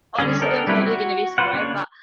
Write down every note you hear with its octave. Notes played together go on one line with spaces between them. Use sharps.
D3 G3 C#4 G#4
B3 D4 A4 A#4 G5
F#3 G3 C4 E4 B4
F#4
F4 B4 C5 F#5
C#3 A#3 D4 C#5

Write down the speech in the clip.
honestly they're probably going to be similar but